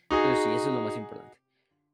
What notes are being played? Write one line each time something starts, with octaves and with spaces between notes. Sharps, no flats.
D#4 F#4 G#4